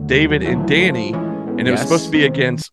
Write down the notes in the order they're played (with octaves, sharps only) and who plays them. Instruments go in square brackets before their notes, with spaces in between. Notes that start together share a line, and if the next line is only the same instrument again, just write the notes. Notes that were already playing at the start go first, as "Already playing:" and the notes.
Already playing: [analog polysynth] D#2 D3 F#3 A3
[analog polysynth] D#2 [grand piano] G3
[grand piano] F#3
E3
[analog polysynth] D3 F#3 A3 [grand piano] F3
[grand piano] D#3
E3
[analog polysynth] A2 [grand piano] F3
[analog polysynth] E3 G#3 C#4
[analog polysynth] A2 [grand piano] B3
[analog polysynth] E3 G#3 C#4
[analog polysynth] D#3 [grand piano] C4